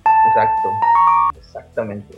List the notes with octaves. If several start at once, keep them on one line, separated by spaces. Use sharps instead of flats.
A5
A#5
C#6
D6